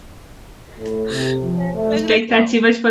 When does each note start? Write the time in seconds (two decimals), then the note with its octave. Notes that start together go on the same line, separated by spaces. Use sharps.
0.79 A2
1.10 C3
1.42 F3
1.74 A3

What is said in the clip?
É, Expectativas legal.